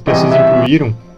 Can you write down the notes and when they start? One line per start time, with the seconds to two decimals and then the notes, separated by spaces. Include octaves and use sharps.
0.07 E2 C3 E3 G3 D#5
0.32 E5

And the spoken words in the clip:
pessoas incluíram,